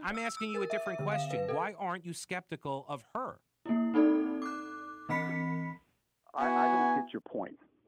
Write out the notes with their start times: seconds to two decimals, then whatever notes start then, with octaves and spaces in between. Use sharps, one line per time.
0.15 E6
0.37 E6
0.54 A#4
0.70 E5
0.86 E5
0.99 D3
1.12 F5
1.31 B4
1.49 A4
3.66 A#3 E4
3.94 C4 D#4 A4 D5
4.42 D6 F#6
5.09 E3 C4 B5 B6 C#7
6.38 B3 E4 F#4 G#5